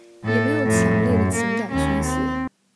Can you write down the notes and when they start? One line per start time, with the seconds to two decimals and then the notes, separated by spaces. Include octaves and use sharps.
0.23 A2 A4
0.66 F2 A2
1.06 F#2
1.36 A#3
1.72 D#2 C#4
2.06 C4